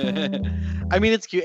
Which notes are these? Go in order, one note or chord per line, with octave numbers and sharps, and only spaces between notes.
G3
E2
E2